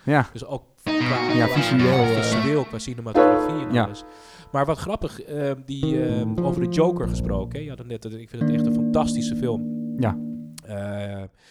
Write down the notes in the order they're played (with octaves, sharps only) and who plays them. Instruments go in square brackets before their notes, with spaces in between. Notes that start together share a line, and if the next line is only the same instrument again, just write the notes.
[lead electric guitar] D#4
B2
F#4
D#4
B4
F3
F#2
F#5
A#4
A#4
A3
[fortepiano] D#4 F4 A4 B4 C#5
[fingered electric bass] D#3
A2
F3
F3
A#1
[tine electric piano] D#3 A#3 D4 D5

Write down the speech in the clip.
Ja, Dus ook qua, Ja, qua, visueel, qua, eh, visueel, qua cinematografie en Ja. alles. Maar wat grappig, ehm, die, ehm, over de Joker gesproken. Hè? Je had het net, ik vind het echt een fantastische film. Ja. Eh,